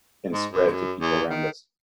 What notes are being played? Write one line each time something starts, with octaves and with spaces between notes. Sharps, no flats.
G#2
F#2
G#2
F#2
E2
D#3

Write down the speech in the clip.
can spread to people around us.